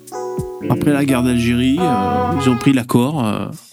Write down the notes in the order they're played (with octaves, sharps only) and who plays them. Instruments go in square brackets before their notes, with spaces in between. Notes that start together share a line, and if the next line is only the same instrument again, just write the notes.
[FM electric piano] F#4 G#4 B4
G#2 D3 F3
E2 E3 E5
[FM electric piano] F#2 [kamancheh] B3
[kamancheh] G#4